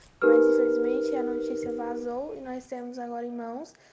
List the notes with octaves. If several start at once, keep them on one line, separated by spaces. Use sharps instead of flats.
D#4 G4 A#4 B4 F6